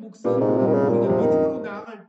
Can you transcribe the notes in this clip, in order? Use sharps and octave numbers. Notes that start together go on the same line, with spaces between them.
G2 A#2
C3
G#2
A#2
G2 C3
D#3
G2 C#3
G#2
A#2
G2
F2 C3
D#3